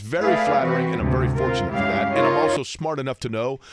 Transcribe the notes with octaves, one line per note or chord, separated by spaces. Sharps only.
A3 E4 G#4 B4 D5 F5
E3 C4 F#4 B4
D2 G#2 C3
C4 F4 A#4
G2 C#3 G#3 E4 G4 F5
D#4 F4 A#4 C#5